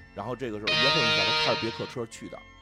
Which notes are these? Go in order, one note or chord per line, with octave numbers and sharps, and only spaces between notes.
A#4 D#5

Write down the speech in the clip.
然后这个时候也很有意思啊，他开着别克车去的，